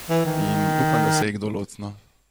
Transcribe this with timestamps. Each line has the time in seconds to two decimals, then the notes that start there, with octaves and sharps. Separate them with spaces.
0.10 E3
0.26 D#3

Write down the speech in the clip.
in upam, da se je kdo lotno.